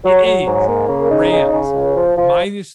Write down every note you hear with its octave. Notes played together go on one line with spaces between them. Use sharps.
F#3
F#3
G#2
A#3
C#3
D#4
C#3
C#3
C#2
F3
F3